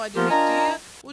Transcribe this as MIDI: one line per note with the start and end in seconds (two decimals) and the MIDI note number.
0.16 0.27 53
0.16 0.27 58
0.16 0.27 59
0.16 0.27 65
0.16 0.27 67
0.16 0.27 70
0.30 0.72 62
0.30 0.72 65
0.30 0.72 70
0.30 0.72 75
0.30 0.72 80
0.30 0.72 82